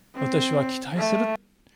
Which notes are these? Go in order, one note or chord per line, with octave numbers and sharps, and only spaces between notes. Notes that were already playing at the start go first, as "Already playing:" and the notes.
C4
A3